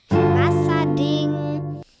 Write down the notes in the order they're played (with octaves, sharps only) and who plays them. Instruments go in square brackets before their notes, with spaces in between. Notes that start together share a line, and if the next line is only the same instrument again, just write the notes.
[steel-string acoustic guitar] G2 D3 F4 F#4 A5